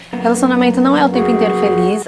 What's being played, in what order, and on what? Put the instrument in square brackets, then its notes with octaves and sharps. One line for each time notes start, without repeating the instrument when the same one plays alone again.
[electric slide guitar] F#2 A#3 B3
[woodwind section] F#4 G#4